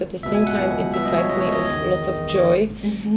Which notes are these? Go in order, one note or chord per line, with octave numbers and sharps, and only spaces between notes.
C#2 B2 E5
G#5
F#5
C#2 B2 F#5
C#2 B2 E5
D#5
C#5
C#2 B2 D#5
C#5
D#5
E2 D#3 D#5
E2 D#3
D#5
D#3 C#5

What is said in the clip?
at the same time, it deprives me of lots of joy Mm-hmm.